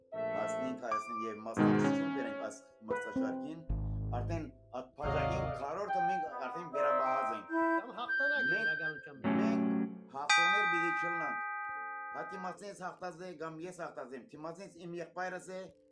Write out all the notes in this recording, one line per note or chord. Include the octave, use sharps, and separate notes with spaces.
A#1 A3 A4 E5
D6
G#2 B2 D#3 G#3
C#4
B4
C4
G#1
G#1 D#2 C3 F#3 D5 D#5 F5
G5
B3
D#4 C5 D5 E5
G5
E4 G6
G6
F#3 A3 C#4 G4
G#5 D#6 G6 B6 D7